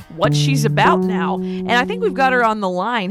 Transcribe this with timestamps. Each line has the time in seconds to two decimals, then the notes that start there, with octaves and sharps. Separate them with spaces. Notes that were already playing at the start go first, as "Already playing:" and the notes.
0.24 D3
0.85 F#3